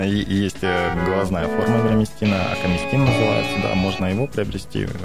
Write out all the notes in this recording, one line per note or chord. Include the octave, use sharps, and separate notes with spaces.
G4 A#4 F#5
F#3 C#4 G#4 B4
A3 B3 D5
F#2 A#2 C#4 G#4 D#7
A#1 F#4 D5 C#7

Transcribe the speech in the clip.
Есть э, глазная форма мироместина, акаместин называется, да, можно его приобрести,